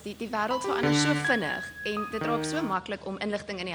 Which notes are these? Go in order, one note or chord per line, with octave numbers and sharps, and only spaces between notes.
B5
G4
D3
G#6
D#6
D#3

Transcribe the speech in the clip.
Die die wêreld verander so vinnig en dit raak so maklik om inligting in die